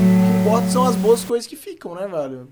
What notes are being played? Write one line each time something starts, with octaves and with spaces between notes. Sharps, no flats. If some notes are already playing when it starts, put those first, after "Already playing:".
Already playing: A2 F#3 A3